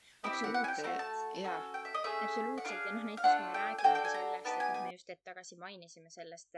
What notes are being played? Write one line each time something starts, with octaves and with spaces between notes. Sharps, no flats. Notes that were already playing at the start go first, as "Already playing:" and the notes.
C4 E4 G4 D#5
E5
F#5
F#5
G#5
G5
A3 D4 F#4 A#5
A5
C#4 F#4 A4
G5
E5
D#5
A3 C#4 G#4 E5
F#5
D4 F4 G#4 F5
F5
A3 D4 F4 A4 F#5
G5
G#5
D4 F#4 A4 G5
G5
G#5
A#5
B3 D#4 G4 A5
G#5
G#5